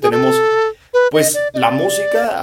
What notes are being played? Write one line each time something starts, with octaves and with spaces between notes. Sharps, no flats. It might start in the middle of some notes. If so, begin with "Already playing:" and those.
G#4
A4
B4
D#5
D5
D#5
D5